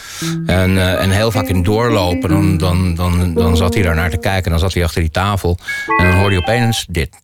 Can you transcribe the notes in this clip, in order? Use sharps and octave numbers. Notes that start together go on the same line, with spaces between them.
E3
C#7
C#4
D#6
C4
D4
C4
D#3
A#3
G#6 C#7
E4 A4 A5 C#6 B6 D#7
F#4 D#5 G6 C7 D#7
E7 G7
G5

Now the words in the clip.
En, eh, en heel vaak in doorlopen, dan, dan, dan, dan zat hij daar naar te kijken. Dan zat hij achter die tafel. En dan hoorde je opeens dit.